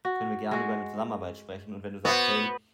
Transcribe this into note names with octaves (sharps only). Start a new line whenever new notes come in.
F#4
G#3 F#4
B3 F#4 C5